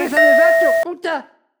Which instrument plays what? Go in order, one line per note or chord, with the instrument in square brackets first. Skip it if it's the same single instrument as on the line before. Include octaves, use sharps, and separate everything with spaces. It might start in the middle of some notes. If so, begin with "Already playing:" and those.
[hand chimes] E5 A#6